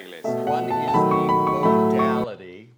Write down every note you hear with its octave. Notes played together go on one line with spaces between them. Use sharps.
B2 A3 E5
F#5
A5
A5
D#3 F#3 A3 B5
C#6
B5
C#6
A2 F#3 A3 B5
C#6